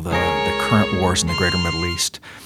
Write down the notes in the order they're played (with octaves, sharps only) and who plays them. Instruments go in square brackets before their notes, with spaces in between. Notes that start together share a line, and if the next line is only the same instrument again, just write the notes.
[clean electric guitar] C#2 G#4 A#4 [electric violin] C#5
[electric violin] C6 F6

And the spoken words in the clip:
the, the current wars in the greater Middle East.